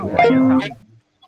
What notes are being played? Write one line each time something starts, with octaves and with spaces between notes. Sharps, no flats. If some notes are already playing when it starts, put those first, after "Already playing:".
F5
A#4
C4